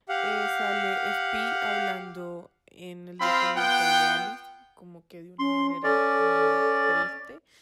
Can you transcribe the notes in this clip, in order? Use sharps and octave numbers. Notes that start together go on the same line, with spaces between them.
G4 F5 F#5
C4 F4 F5 B5 C6
B3 F4 F#5 G5
C#4 C6
C#4 A4 D5